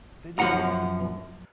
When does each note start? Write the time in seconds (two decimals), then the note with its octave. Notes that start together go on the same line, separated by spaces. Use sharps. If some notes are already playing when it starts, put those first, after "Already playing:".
0.39 F#2 F3 F#5 A#5